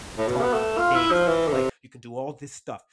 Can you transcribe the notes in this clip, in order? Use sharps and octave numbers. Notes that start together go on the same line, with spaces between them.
A2
B2
B3
A3
F4
E4
F3
E3
D3
C3